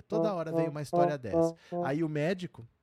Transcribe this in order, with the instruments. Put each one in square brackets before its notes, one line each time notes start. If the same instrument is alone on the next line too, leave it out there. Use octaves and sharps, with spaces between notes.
[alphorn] E3
E3
F3
E3
F3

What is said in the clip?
Toda hora vem uma história dessa. Aí o médico